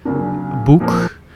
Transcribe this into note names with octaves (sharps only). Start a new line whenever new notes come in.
C#3 F#3 A#3 D4
A#2 F3 A#3